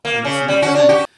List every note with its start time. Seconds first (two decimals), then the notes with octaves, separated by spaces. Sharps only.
0.05 A#3
0.25 C#3
0.48 G3
0.62 C#4 F#4
0.74 D4
0.89 F#4 G4